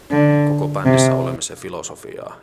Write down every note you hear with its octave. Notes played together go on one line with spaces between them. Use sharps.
D3
C3